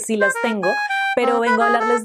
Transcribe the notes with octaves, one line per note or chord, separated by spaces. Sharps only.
C5
A#4
G#5
G5
C4
B4
G#4
A4